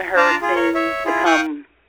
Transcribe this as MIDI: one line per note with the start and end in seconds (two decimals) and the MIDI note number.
0.16 0.35 62
0.16 0.35 65
0.16 0.35 74
0.16 0.35 77
0.16 0.35 81
0.16 0.35 82
0.42 0.54 65
0.42 0.54 68
0.55 0.69 70
0.55 0.69 73
0.75 1.03 73
0.75 1.03 76
1.05 1.23 64
1.05 1.23 65
1.05 1.23 68
1.25 1.40 77
1.25 1.40 79
1.25 1.40 85
1.25 1.40 87
1.25 1.40 90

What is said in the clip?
of her sins to come